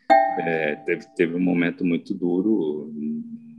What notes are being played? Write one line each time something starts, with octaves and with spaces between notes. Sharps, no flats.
D4 E5 G5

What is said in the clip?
É, teve, teve um momento muito duro,